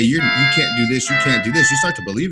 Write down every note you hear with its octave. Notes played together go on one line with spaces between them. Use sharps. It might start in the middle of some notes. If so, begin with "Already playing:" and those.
A3 E4 F5
G#3 C4 E4 E5
A5